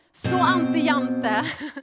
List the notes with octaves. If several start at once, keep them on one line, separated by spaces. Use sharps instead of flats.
B2 C4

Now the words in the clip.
så anti-Jante,